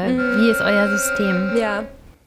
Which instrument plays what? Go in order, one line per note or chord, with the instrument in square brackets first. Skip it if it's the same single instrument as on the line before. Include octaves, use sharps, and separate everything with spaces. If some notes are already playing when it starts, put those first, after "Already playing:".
[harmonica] C4 C#4 [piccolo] F6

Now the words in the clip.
Mhm. Wie ist euer System? Ja.